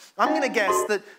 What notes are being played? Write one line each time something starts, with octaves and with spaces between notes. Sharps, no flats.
C#4 D4 E4 F4 D#5
F#4 A4 D5 D#5 A5 C6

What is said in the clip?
I'm going to guess that,